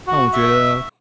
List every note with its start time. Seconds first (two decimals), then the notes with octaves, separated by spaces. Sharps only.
0.07 F#4
0.33 E5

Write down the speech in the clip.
那我觉得。